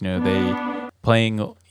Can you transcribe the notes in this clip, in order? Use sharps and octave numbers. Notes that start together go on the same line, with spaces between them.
B3 D4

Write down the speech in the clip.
You know, they playing